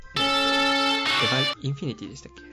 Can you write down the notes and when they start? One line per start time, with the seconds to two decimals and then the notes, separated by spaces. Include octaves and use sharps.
0.17 C#4 A4
1.07 D#4 F#4
1.20 D5